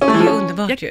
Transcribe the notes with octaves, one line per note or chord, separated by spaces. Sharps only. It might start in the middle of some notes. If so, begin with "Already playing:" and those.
C#4
A3
E3
F3
C#4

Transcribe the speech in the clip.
Det är ju underbart Jag ju.